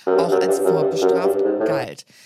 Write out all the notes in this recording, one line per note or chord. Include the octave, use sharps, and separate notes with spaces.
F#2
G2
F#2
G2
F#2
G2
F#2
G2
G#2
A2